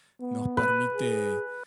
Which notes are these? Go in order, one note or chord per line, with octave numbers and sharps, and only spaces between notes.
B3
B4
G#4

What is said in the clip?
nos permite